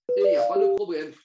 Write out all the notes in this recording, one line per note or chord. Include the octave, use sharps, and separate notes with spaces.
B4
D5
F5
G4